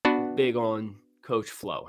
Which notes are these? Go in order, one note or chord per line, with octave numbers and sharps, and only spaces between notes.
B3 D4 F#4 B4